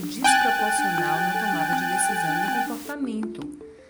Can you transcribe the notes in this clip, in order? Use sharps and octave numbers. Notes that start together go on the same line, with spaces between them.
G5 G#5 F#6 A6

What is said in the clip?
desproporcional na tomada de decisão e no comportamento.